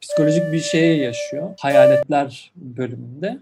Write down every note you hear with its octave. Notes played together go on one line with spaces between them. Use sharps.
D5
D5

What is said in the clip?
psikolojik bir şeye yaşıyor. Hayaletler bölümünde.